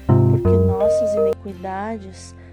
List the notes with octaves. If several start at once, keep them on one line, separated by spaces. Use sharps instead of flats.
G#2 C3 F4
F#2 A#4
D#5
A#4